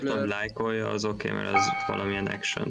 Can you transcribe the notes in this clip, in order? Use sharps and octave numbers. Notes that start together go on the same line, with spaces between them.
G5 D#6 C#7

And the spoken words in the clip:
Tumblr- hogy lájkolja, az oké, okay, mert az valamilyen action